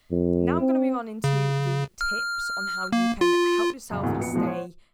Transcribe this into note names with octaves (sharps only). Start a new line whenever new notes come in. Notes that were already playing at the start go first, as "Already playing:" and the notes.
F2
C4
C#3
F6
A#3
F4
F#2 C#3
D2 G#2 C3 E3 G#3 A#3
A#1 F2 B3 C#7
B2 E3 F3 G#3
C5 C#5 F#5